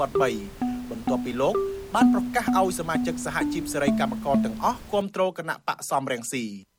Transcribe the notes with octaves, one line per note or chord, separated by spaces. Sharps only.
G4
B3
B3
G4
B3
B3
B3
D4
A3
A3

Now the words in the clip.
2003បន្ទាប់ពីលោក បានប្រកាសឲ្យសមាជិកសហជីពសេរីកម្មករទាំងអស់គាំទ្រគណៈបកសំរងស៊ី